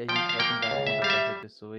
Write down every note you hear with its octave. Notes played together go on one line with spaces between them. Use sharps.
F3 G5
F5
F5
A#3 G5
F5
C#2
E5
G3 F5
E5